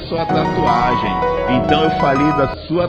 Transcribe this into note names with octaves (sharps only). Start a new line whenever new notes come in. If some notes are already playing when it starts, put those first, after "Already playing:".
G#5
E2 D#3 F#3 F#5
A#5
B5
C#6
B5
A#5
B4
C#5
F#5
G#2 D#3 F#3 E5
E5
F#5
F#5
B5
D#6
D#6